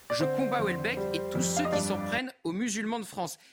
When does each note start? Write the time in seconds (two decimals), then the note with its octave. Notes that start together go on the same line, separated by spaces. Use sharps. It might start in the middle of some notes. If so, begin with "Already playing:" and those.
0.10 D5
0.20 D3 C4 C5
0.59 F2
0.97 G3
1.35 F2
1.57 F5
1.65 D#5
1.72 G2 D4 D5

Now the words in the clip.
Je combats Houellebecq et tous ceux qui s'en prennent aux musulmans de France.